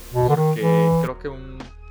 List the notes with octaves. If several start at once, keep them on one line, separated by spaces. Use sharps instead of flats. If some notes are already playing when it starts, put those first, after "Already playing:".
B2
D3
D#3
E3